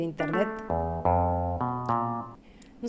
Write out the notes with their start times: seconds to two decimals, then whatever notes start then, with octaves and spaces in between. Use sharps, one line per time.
0.20 D4
0.33 A3
0.70 E2
1.05 F2
1.61 B2
1.89 A#2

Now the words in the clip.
интернет. Но